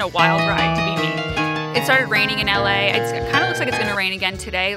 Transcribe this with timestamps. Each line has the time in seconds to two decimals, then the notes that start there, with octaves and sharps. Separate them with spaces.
0.18 E3 E5
0.38 D#5
0.58 E3 D5
0.78 D#5
0.97 D#3 E5
1.17 F5
1.37 D#3 G#5
1.56 A5
1.75 C#3 A#5
2.15 C4
2.54 A#2
2.94 A#2
3.33 B2 G5
3.72 B2 G#5